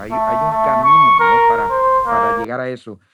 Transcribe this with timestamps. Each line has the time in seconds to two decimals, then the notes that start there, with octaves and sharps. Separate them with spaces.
0.11 A3
0.51 A3
0.84 C#6
1.20 A#4
1.70 C5
2.06 A#3